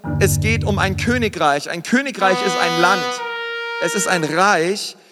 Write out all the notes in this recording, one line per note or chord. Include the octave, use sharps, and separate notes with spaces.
E2 G2 D3 E3 A#3 D4
B3
A#4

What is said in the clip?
es geht um ein Königreich. Ein Königreich ist ein Land. Es ist ein Reich,